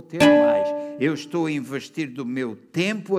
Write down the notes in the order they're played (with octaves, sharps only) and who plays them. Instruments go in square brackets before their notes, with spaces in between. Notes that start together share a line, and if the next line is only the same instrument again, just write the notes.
[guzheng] D4 G#5 B5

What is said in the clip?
ter mais. Eu estou a investir do meu tempo